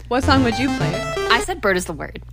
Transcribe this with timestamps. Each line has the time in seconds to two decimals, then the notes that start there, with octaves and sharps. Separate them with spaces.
0.23 F2
0.36 A2
0.52 G5
0.68 C4
0.81 D3
0.93 E5
1.17 G4
1.30 G#4